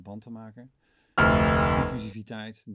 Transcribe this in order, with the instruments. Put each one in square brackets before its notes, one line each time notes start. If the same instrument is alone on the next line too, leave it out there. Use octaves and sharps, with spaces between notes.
[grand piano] F1 D2 F6